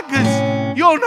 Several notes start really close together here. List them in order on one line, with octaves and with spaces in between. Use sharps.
A2 C3 C#4